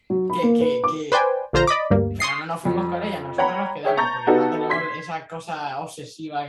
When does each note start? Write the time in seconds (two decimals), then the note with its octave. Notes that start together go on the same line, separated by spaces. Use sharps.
0.10 F#3
0.30 B5
0.43 A#3
0.60 B4
0.84 D6
1.12 B4 C5 D5 G5 G#5
1.53 A#1 D3 F4 C5 A#5
1.67 D5 D#5 B5 D6
1.90 D2 G2 G3 A#3
2.20 C6 C#6 D#6 C7
2.65 F2
3.38 C#5 F#5 G5 A#5 B5
3.85 G#4 C#5 E5 G5
3.97 A5 A#5 C#6 G6 A6
4.27 B3 D#4 F#4 G4 A4 B4
4.70 C6 G#6 B6